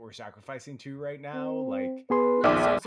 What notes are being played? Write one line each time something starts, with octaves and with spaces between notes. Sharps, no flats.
C4
B3 G#4 B4 C6
A#1 D#2 F3 D6